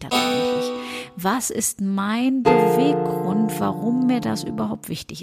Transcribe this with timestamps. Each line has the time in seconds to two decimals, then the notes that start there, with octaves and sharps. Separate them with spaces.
0.11 B3 D#4 F#4 G4 A4
2.45 D3 F3 G#4 A#4 A5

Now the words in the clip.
das eigentlich? Was ist mein Beweggrund, warum mir das überhaupt wichtig